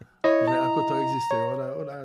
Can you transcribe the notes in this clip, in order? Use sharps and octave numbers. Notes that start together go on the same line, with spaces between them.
E4 C#5 D#5
A#5
C#5